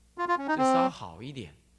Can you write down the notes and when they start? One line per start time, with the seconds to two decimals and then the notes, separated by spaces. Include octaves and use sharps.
0.18 F4
0.28 F4
0.38 C#4
0.48 D#4
0.58 C4